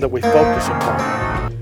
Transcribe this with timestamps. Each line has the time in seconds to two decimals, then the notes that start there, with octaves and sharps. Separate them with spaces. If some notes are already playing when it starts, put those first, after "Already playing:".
0.23 F3 A3 A#3 D#4
0.61 F2 C3 D#3 A#3 C#4
0.99 A2 A3 C4 D#4 F#4 A4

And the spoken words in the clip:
that we focus upon.